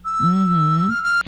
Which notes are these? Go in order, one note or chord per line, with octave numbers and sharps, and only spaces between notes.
E6
F6
F6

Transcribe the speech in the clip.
Uhum.